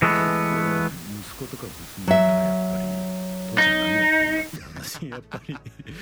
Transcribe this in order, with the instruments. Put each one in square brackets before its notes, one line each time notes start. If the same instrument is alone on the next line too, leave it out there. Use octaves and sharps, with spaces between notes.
[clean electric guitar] E3 G#3 A3 B3
[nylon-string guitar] F#3 E5
[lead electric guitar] D#4